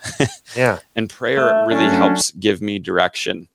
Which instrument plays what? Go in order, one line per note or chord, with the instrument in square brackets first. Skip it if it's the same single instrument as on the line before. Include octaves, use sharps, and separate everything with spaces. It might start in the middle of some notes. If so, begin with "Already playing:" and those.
[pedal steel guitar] A3
[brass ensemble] F#3 A3 C#4 [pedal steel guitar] D4